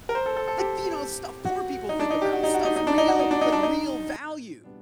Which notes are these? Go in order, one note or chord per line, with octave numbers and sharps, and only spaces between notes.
A#4
C5
A4
A4
A4
G4
F#4
D#4
D4
D#4
G4
F#4
D#4
F#4
D#4
D#4
D4
D#4
F#4
D#4
D4
D#4
D4
D#4